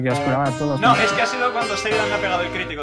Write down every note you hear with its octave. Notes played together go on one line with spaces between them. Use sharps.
C#3
D#4
G3 G#3 B3
C4 G4
B2 A#3 D#4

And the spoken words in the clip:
que os curaba a todos. No, es que ha sido cuando Sheridan me ha pegado el crítico